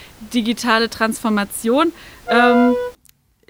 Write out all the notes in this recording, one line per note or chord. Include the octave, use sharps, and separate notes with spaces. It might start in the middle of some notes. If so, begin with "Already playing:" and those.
B4 F5